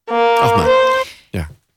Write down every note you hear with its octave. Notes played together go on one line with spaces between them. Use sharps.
A#3
C5